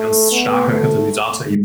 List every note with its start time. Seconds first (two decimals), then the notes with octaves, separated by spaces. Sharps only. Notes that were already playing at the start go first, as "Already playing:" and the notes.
Already playing: A3
0.32 B3
0.70 A3